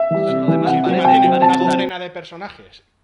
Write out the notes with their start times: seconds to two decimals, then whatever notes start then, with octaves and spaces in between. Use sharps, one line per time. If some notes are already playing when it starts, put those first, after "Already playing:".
Already playing: E5
0.10 E3 G3
0.29 C3
0.48 E3 G3
0.66 C3 F#5
0.86 F#3 C4
1.05 C3 G5
1.24 F#3 C4
1.42 C3 A5
1.61 F#3 C4